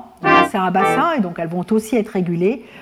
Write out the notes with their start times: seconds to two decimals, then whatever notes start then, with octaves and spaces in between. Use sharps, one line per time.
0.24 F#2 D#3 F4 G4
0.78 E2 B2 G4 A4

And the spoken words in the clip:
de bassin à bassin et donc elles vont aussi être régulées